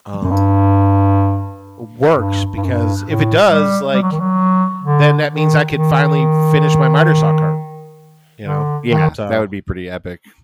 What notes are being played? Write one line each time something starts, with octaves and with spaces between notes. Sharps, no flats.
F#2
G2
G2
G2
F#2
G2
A2
G3
G3
F#3
D#3
F#3
D3
D#3
D#3
D3
D#3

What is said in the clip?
um works because if it does like then that means i could finally finish my miter saw cart you know yeah, So- that would be pretty epic.